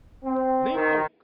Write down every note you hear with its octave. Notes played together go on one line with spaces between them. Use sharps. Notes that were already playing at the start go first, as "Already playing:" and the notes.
C4
D#3